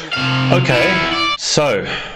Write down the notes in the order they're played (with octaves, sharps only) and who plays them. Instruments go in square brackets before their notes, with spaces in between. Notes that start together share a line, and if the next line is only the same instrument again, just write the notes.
[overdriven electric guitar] C3 F5
E4 F#5
D5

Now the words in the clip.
Okay, so